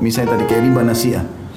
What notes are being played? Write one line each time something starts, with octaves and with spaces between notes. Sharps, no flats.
F#4
A#4
G#4
F4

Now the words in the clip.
Misalnya tadi kayak riba nasiah.